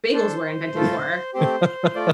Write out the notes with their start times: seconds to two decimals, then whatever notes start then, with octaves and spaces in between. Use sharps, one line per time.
0.13 D4 A4 C5
0.74 A3 F4 A4
1.34 A3 C4 G4 C5
1.95 A3 F4 D5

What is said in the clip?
bagels were invented for.